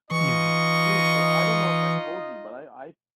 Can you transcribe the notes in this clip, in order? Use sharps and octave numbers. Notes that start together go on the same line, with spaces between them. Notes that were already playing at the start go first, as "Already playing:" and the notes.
E3 D#4 F4 D#5 C#6